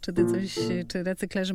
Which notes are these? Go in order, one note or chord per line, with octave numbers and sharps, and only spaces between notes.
A#2 F3
A#2 F3 A4